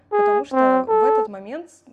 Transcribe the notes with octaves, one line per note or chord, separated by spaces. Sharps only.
G#4
C4
A4